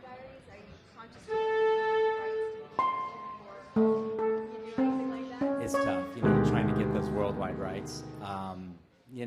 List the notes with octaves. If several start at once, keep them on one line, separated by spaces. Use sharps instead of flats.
A4
C6
A3
A4
C4
C#4
C#5
D2 B2 D#3 G#3 G4 F#6